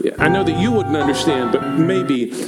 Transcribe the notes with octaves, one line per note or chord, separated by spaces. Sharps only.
G#1 C3 A#3 G4 F6
G#1 C4 F#4 B4 F#5 A#5
F#3 A4 E5 F5
C#3 G5 F6
C3